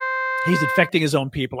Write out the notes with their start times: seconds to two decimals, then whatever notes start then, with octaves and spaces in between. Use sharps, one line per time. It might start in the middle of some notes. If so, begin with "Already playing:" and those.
Already playing: C5
0.52 C5